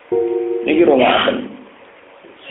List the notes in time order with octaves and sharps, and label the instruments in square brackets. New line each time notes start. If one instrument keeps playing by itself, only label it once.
[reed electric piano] F4 F#4 A#4